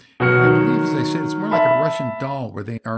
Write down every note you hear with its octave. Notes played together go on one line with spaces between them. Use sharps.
B2 F#3 F#4 F6 C#7
D#3 F#3
E5 A5 B5